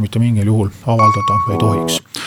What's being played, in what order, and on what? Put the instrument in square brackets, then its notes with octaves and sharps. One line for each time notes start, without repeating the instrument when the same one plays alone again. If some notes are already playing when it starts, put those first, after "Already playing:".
[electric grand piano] C#6
[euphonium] E2